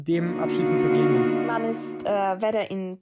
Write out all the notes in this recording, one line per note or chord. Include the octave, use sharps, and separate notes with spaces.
D3 A#3 B3 D#4 F4 F#4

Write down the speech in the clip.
dem abschließend begegnen? Man ist äh, weder in